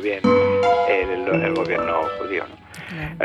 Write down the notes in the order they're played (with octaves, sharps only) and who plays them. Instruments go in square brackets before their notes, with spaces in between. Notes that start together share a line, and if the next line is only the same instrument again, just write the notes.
[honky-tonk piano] G2 C6 [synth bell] B4
[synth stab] F5 [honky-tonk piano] G#5 B5
[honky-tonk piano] E3 E7
D5 E6